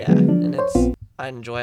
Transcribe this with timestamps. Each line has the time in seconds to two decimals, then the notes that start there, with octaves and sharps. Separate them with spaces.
0.07 D3 F3 F#3 G#3 B3
0.28 F3 D4
0.58 C5 C#5
0.75 A#1 B3 C4 F4